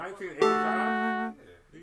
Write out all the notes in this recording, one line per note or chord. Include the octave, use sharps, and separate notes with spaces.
A3 F#4 G4 A4